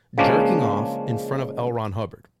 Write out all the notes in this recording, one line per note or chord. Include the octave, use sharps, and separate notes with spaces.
C#3 F3 G#3 A#3 C#4 D4